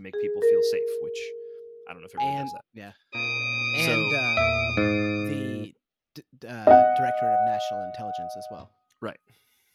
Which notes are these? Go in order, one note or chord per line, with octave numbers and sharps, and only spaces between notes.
G#4
A#4
G#5
A#2 D#6 D7
E2 A#2 E5
G#2 A6 C7
D#5 F#5